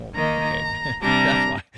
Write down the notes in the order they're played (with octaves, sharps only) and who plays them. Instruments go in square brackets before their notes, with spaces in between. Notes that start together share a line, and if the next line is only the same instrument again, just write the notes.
[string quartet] D#3 A#3 D#4 A#5
C3 G3 D4 A#5